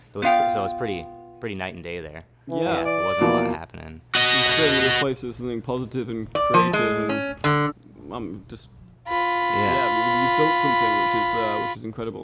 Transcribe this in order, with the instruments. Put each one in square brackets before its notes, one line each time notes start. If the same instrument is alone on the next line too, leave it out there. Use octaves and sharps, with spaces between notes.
[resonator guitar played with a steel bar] B3 F4 F5 G5
[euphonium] E3
[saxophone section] D5
[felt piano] B2 E3 F3 [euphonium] A#3
[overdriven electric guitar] F#4 D#5
[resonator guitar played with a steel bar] D5
F3
G#3
C#4
D3
[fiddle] F4 B5